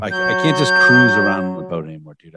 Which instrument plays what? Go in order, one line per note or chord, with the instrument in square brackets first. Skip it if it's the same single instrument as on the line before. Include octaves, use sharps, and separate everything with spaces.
[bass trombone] F#3 [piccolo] G6